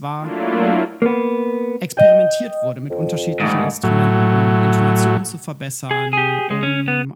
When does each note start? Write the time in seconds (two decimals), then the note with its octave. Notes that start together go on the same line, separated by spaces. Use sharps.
0.18 F#3 A3 A#3 D4 E4 F4
1.02 A#3 B3
1.97 D#5 G5
2.90 F2
3.40 G#2 D#3 G3 A3
3.83 A2 F#3
5.91 G#4
6.13 G4 G#4
6.51 G#3
6.63 C#4
6.88 B3